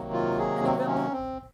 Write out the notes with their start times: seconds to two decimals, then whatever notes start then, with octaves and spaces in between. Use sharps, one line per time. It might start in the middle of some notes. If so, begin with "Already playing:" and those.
Already playing: C3 D#3 F#3 A#3
0.13 F4
0.38 G#4
0.63 C4
0.79 C4
0.87 C#4
1.12 C4